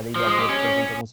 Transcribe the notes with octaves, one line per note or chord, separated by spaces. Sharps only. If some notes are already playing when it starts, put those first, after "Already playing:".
F3
G#3
G4
C#4